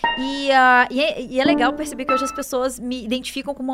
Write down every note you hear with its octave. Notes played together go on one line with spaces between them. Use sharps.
A#5
D4
E6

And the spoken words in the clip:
E, ah, e, é, e é legal perceber que hoje as pessoas me identificam como